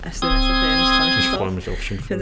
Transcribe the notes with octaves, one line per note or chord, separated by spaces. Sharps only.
C4 D#6 G#6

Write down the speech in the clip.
Ach, Semesterferien, ich freue mich schon Ich freue mich auch schon Ganz voll.